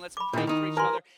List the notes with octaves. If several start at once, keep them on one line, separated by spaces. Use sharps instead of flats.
B5 D6
A#2 D#3 D4 E4
D#3 D#4
A#4 B4 G#5 C6